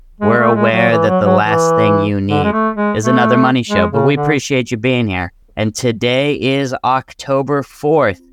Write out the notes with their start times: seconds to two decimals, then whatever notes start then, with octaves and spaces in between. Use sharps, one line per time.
0.20 G#3
0.38 A3
0.55 G#3
0.73 F#3
0.90 E3
1.07 F#3
1.25 F#3
1.42 E3
2.29 D3
2.44 G#3
2.53 A3
2.76 G#3
2.99 A3
3.69 G#3
3.92 C#3
4.15 D3